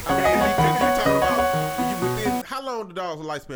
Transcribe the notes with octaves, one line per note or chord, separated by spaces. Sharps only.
C#3 C#5 F#5
D#5 G#5
G#3 B3
C#5 F#5
D#3 F#5 B5
B3 C#5 F#5
C#3 B4 D#5
C#5 F#5
B3
C#5 F#5
D#3
B3
B2
B3